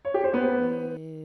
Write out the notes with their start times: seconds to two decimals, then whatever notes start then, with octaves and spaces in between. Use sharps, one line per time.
0.05 C#5
0.14 G4
0.24 C5
0.33 B3